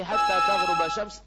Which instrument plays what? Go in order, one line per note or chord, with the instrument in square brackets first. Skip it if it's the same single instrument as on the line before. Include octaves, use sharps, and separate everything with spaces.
[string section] G#5 E6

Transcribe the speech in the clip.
hatta taghruba syams